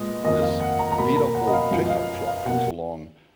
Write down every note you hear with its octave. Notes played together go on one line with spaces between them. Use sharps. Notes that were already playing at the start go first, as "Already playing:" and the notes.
Already playing: A#2 G#3 B3 D#5
F2 D#3 A#3 D#5
F5
F#5
A#5
A#5
B2 F#3 A#3 B5
A#5
F#5
D#5
F5
F#2 F3 B3 F5
D#5
F5
F5
B2 A#3 F#5